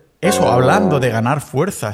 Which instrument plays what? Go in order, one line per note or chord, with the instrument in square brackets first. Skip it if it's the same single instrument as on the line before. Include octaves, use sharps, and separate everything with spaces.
[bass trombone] F#2 [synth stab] C5 C#5 F#5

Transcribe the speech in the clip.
eso hablando de ganar fuerza.